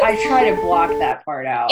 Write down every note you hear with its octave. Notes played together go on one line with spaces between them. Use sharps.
A4
D4
A4
A4
D4
A4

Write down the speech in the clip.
I try to block that part out.